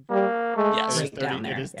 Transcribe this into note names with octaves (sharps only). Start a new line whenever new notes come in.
G3 A#3
G#3 A3